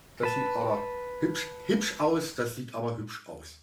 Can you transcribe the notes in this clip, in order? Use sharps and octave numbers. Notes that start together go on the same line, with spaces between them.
B4 A5